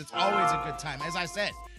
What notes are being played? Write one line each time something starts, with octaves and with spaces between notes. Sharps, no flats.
A#2 F3 A#3 F4 E6
E6
D6
C6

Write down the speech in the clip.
It's always a good time. As I said,